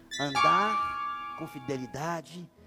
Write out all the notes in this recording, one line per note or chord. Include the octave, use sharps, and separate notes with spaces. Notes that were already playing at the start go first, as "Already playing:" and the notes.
A6 B6
G#5 C#6 D6 F6